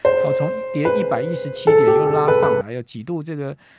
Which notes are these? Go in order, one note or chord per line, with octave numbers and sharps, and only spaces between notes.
C5
B4
A4
G4
A4
B4
B4